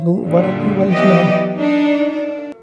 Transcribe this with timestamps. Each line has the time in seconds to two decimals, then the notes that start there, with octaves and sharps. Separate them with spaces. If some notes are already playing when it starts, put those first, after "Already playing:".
0.26 F#2 A#2 D3 G3
0.89 E3 F#3 B3 G4 D5 D#5
1.55 D4 D#4
2.10 D4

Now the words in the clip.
não vale, não vale de nada.